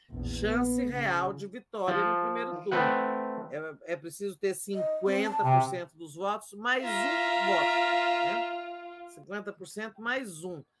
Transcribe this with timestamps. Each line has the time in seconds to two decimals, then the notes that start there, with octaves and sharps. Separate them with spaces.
0.10 A#1 E2
0.41 B3
0.92 C#3
1.88 F3
2.72 A3 C4 B4 F#5
4.74 D#5
5.07 C4
5.24 A5
5.43 C3 G5
6.83 F4 E5 A#5